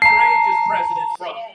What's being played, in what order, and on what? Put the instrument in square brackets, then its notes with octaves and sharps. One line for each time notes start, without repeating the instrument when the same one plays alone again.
[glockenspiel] A5 A#5 [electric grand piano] C7